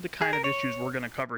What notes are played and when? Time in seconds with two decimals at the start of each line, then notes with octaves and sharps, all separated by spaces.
0.22 G#4
0.33 A#4
0.44 C#5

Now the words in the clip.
the kind of issues we're going to cover